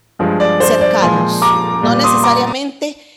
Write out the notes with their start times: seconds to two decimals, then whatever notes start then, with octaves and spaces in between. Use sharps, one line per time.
0.19 G2 F3 G#3
0.40 D5
0.60 C5
0.81 D5
1.01 A#2 F3 G#3 G#5 C6
1.42 A#5 D6
1.83 A#2 G3
2.04 C6 D#6
2.24 A#5 D6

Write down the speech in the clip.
cercanos, no necesariamente